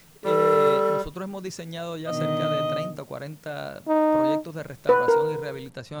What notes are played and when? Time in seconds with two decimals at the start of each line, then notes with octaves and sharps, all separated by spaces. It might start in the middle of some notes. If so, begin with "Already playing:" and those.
0.25 G3 A4
2.07 B2 D3 D#3 D#5
3.88 D#4
4.89 B4
5.08 A#4